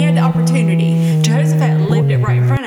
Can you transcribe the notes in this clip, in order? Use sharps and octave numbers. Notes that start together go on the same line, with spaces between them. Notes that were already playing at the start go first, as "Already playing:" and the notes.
Already playing: E3
E3
D#3
D#3
C#3
B2
B2